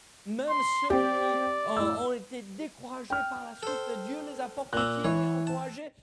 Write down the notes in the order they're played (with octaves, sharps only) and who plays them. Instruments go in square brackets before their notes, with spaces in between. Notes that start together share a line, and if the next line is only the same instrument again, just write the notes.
[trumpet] C6
[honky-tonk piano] C4 G4 [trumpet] D5
[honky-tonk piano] A2 E6
[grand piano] G5 F6
[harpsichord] A4 C5
[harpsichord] A#2 A#3 [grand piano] E6 F#6
[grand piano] E3 [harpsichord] C#5
[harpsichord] A5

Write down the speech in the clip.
Même ceux qui ont été découragés par la suite, Dieu les a fortifiés et encouragés